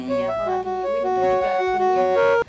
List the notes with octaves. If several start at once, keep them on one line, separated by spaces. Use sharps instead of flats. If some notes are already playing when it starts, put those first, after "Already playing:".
C#5
E5
F#4
F#4
C#5
F#4
C#5
F#5
F#4
F#4
C#5
A#4